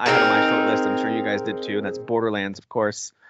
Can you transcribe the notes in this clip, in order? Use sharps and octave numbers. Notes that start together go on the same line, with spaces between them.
C4 D#4 G#4 A#4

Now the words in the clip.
I had on my short list. I'm sure you guys did too, and that's Borderlands, of course.